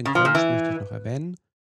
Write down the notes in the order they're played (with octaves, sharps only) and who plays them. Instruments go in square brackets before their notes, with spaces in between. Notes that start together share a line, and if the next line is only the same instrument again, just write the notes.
[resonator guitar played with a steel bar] C#3
F3
A#2
E3